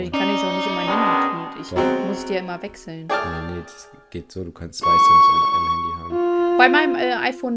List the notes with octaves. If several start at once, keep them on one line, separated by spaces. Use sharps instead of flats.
C#4 D#4 D5
B2 D#3 G#3 D4
B2 F#3 G#3 C4
G#4 D5 G5 A5 D6 F6
C#6
F4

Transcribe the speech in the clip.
die holen. kann ich auch nicht in mein Handy tun. Ich Doch. muss ich die ja immer wechseln. Nee, nee, das geht so, du kannst zwei SIMs in einem Handy haben. Bei meinem äh, iPhone